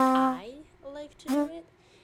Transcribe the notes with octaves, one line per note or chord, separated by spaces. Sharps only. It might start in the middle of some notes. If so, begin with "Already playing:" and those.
Already playing: C4
C4
D4